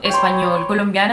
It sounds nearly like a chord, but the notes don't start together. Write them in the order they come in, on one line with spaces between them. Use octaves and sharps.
C#5 G5 C6 B5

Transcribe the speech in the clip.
español colombiano,